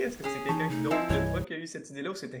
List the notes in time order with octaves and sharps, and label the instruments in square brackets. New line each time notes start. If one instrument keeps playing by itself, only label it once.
[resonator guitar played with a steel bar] C#4 G#4
[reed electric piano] E3 A5 C#6 [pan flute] D#4
[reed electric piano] C3 A3 [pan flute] D#4
[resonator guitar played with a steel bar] F3 C4 E4 [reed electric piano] D#5 G#5
[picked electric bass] C2 G2 E3 [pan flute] C#5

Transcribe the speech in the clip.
Est-ce que c'est quelqu'un d'autre que toi qui a eu cette idée-là ou c'est ta